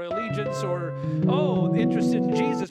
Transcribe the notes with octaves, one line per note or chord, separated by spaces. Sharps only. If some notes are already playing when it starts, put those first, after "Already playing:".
E5
C#3
C5
D#3
F#3
E3
B3
B3
A4